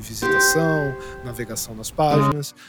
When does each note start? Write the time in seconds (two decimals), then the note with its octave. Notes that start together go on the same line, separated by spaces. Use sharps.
0.22 G4 C5
2.10 C#3 G#3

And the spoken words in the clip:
visitação, navegação nas páginas,